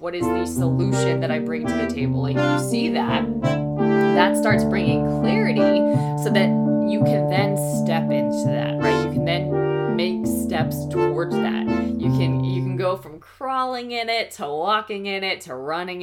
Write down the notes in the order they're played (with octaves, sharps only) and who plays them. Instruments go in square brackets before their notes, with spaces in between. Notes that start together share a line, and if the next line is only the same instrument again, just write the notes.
[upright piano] E2 [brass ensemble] F4 A4
[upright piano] C3
[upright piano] G3 [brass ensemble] G4 A#4
[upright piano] A#3
[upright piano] E2 [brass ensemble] E4 G4
[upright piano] C3
[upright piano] G3 [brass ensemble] D4 F4
[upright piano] A#3
[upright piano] D2 [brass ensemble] C4 E4
[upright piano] D3 [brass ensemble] C4 E4
[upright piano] A3 [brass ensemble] E4 G4
[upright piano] D4
D2
D3
[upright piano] A3 [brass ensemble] E4 G4
[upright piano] D4 [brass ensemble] E4 G4
[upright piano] D3
A3
D4
D3
D3
A3
D4
D3
[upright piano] E2 [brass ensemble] F4 A4
[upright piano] D3
[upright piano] F3 [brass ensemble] G4 A#4
[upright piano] A3
E2
D3
[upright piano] F3 [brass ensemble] F4 A4
[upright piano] A3 [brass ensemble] G4 A#4
[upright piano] E2 [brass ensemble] F4 A4
[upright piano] C3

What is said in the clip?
What is the solution that I bring to the table? Like, if you see that, that starts bringing clarity so that you can then step into that, right? You can then make steps towards that. You can you can go from crawling in it to walking in it to running